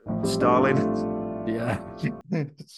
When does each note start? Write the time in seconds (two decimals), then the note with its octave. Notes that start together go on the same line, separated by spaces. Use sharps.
0.06 A1 A2 F3
0.23 G3 C4
0.41 A3 D4
0.58 C4 F4
0.74 A3 D4